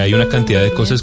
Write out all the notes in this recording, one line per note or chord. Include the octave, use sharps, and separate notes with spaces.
B4
A4
B4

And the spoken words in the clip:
hay una cantidad de cosas